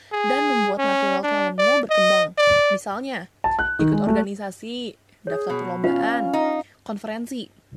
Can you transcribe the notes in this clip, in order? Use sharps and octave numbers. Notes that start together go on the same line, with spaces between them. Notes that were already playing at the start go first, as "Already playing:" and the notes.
G#4
C#4
D4
D5
D#5
D5
A5
F#6
D#3
G#3
A3
G#4 C#5
B2
C#4 F4 F5 B5
D#4